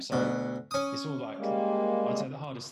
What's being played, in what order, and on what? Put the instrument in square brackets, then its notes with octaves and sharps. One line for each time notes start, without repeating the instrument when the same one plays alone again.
[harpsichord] D2 B2
C#4 D#6
[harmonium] G3 G#3 A#3